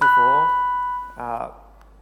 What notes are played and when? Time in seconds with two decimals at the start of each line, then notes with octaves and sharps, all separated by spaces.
0.01 B5 F#6